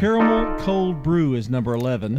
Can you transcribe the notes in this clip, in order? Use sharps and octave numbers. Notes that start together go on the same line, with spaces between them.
D#4 F4 A4 D5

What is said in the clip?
caramel cold brew is number 11.